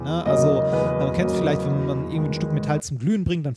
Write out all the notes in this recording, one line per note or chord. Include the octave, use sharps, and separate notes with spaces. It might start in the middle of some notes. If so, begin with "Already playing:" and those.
Already playing: E2
C#3 F#3 A#3 D#5
E2 B4
C#3 F#3 A#3
E2
D#3 G#3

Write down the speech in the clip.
Ne? Also äh, man kennt es vielleicht, wenn man irgendwie ein Stück Metall zum Glühen bringt, dann